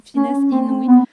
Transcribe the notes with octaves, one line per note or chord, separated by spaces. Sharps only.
C#4
C4
B3